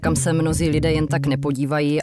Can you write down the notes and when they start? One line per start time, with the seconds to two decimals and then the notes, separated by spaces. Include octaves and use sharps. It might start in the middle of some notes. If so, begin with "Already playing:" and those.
0.02 D#1 F2 A#3
0.17 C3
0.50 F#1 D#2
0.72 C#2 A#2
1.09 C#3